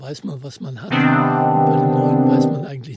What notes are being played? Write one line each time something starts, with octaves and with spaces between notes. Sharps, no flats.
C3 D#3 B3 C4 D4